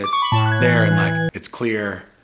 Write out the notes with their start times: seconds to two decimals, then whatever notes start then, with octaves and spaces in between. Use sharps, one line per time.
0.04 D6
0.13 C#6
0.22 B5
0.32 A2 A5
0.46 F#6
0.52 G#6
0.61 E3
0.71 G#6
0.85 F#6
0.90 E3
0.98 G#6